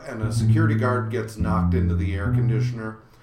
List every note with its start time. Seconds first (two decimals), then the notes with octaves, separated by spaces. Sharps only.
0.23 A#2
0.40 A2
1.40 F2
2.26 B2